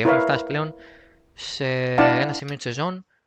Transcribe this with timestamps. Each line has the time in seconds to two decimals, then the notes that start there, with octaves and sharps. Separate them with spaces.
0.05 E4 A#4 B4 C#5 E5 F5
1.98 D4 E4 D5 F5 F#5 A5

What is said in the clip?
Έχουμε φτάσει πλέον σε ένα σημείο της σεζόν